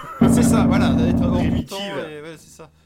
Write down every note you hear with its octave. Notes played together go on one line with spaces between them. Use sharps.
D#1 F2 C#3 A#3